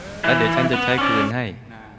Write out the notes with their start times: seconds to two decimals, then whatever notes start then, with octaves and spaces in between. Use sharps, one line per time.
0.24 E3
0.74 B3
0.98 C#4 D5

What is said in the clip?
แล้วเดี๋ยวฉันจะใช้คืนให้